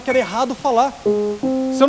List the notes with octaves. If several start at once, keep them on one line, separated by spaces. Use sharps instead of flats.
C#7
G#3
C4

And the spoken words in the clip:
que era errado falar. Se eu